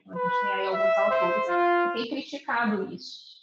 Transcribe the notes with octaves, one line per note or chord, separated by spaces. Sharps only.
B4
E5
C5
F4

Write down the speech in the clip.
Então, a gente tem aí alguns autores que têm criticado isso.